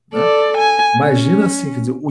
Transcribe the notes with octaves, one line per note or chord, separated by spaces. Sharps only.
A4 D5
G#5
C#4